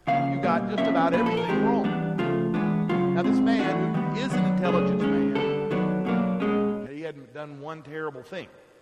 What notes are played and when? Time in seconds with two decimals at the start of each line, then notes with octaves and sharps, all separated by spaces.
0.07 C#3 F3 A#3 C#4 F5
0.43 B2 G3 A#3
0.78 C3 F3 A#3 C#4 E5
1.13 A#2 F3 A#3 B4
1.26 A4
1.37 A#4
1.48 D#3 G#3 C4 G4
1.84 E3 G3 B3 D4
2.18 C#3 F3 A3 F4
2.54 E3 G#3 B3 D4
2.89 C#3 F#3 A#3 C#4 F4
3.24 B2 G#3 C4
3.59 E3 A3 D4 F#4
3.94 D#3 G3 B3
4.30 D#3 F#3 B3 D4
4.64 C#3 F#3 A3 D4 G#4
5.00 D#3 G#3 C#4
5.35 D3 G3 B3 D4 A4
5.71 D#3 F#3 B3 D4
6.05 B2 F#3 A#3 D4
6.40 B2 G#3 C#4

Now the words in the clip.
You got just about everything wrong. Now, this man, who is an intelligence man, he had done one terrible thing.